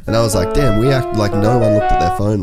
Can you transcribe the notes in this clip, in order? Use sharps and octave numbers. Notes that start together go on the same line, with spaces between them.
C#4
A3
E5
F4
E3
B3
D#5
F#4